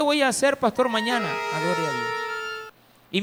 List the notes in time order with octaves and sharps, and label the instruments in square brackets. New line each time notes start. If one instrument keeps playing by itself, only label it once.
[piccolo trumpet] A#5
[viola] G#4 E5 [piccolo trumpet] A#4
[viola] A4
[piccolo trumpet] F6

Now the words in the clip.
voy a hacer, pastor, mañana? Adore a Dios. Y